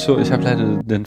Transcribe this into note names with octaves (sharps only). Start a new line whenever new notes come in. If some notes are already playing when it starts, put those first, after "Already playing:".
Already playing: F#2 D#3 F#3 A#3 D#5 F5
F#2 D#3 F#3 A#3 G#5